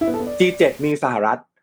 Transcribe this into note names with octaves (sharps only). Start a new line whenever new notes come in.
E4
B3
A4
B3
D5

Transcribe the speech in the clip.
G7 มีสหรัฐ